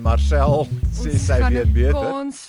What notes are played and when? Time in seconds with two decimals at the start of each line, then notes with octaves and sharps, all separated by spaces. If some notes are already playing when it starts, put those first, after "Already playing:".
0.05 C#2
0.47 B2
0.83 A1
1.13 F#2
1.31 C2
1.65 C#2